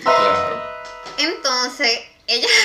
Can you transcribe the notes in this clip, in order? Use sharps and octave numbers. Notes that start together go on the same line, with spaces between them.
B4 D#5 E5 A#5 C6 E6